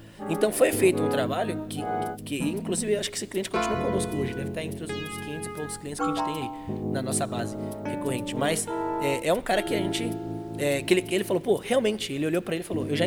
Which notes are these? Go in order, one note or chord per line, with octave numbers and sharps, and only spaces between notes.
G#3 C#4 D4 G4 G#4
D2 G2
B3 C#4 G#4
D#4
A#1 A#2 C#3 E3 G#4 F#5
E3 G#3 A#3
A1 A3 F4 B4
G#4
D4 B4 G5 C#6 D6 E6
D5 E5 G5 A#5 C6
G5
A3 C#4 D#4
F#3 D4
C3 D#3 G3 G#3
C#2 G#3 E4 A#4 A5
E4 F4 G#4 F5 A5